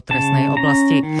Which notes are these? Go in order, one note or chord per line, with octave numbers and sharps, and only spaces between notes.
C#3 A5
C#4 A#5
D#3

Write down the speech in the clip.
trestnej oblasti.